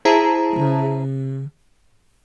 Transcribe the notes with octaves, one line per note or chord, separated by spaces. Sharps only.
E4 G#4 C5 E5 A5 A#5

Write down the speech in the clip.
Mm,